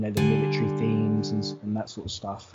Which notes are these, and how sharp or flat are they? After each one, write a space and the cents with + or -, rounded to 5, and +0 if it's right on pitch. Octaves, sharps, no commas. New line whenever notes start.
D3 +10 G3 +0 G#5 +0